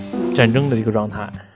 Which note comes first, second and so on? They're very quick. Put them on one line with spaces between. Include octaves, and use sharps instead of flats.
B3 F#3 F4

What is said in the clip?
战争的一个状态。